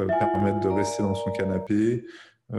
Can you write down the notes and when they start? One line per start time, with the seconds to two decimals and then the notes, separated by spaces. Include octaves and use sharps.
0.09 E4 F4 E5 F#5 G#5
0.70 A#4 D5 A#5